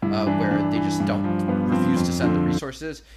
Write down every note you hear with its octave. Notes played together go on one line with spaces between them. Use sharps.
G2 E4
E3 D4
G2 D4
E3
G2
F3
G2 B3
F3 C4
F2
D3 F3 C4